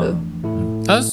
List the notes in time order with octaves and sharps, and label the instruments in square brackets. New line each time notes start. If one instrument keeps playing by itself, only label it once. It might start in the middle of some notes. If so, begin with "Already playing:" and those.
Already playing: [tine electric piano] E3 A3 D4
A2 A3 E4 A4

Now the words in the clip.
哦哦他